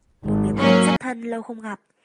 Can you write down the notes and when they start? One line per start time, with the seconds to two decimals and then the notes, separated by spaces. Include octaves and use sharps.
0.23 G#1
0.59 G#2 F#3 A#3 C#4